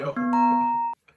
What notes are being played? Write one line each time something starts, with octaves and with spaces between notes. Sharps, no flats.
B3
A#5